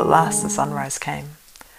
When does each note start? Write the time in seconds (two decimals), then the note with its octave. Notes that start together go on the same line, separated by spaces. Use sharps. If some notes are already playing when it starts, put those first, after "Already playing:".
Already playing: E3 G#4
0.10 D3
0.25 G#3
0.43 G#3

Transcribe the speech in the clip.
at last the sunrise came.